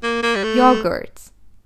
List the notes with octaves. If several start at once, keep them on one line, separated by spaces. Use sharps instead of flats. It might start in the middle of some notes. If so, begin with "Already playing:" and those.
A#3
A#3
G3
A3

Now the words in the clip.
yogurt,